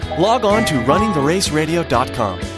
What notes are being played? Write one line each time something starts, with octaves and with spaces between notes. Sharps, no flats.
D#5 G5
C3 G4 D#5 G5 C#7
G#3 A4 G#5 C#6